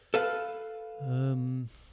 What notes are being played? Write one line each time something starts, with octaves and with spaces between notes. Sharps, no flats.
A4 B4 F5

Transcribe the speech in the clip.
Um,